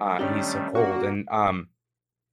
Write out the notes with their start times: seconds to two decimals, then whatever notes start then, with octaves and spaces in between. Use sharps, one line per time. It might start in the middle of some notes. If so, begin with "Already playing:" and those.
0.19 D#3 G3 A3 C#4 D4 G4
0.75 A#3 F#4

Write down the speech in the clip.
Uh, he's so cold, and um,